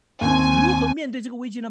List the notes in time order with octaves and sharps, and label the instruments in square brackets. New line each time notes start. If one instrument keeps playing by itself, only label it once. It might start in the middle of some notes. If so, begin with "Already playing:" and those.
[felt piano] D#2 C4 [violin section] G#5